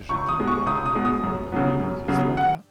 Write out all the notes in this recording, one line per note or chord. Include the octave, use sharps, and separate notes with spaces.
C#2 C#6
D#6
B2 G#3
C#6
C#2 D#6
D#6
B2 G#3
D#6
F#2
C#3 F#3 B3
F#2
C#3 F#3 B3
F#5